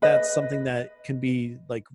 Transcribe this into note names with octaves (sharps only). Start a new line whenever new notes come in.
B4 D#5